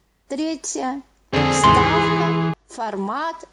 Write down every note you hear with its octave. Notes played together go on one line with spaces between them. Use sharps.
F2 D3 C4 D4 G#4
D#2 G#2 C3 E3 C6